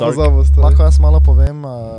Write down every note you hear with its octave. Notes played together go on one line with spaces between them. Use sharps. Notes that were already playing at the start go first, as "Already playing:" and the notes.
C#2